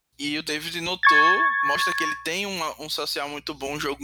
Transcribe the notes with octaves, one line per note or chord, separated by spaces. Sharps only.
C#6 G#6 A6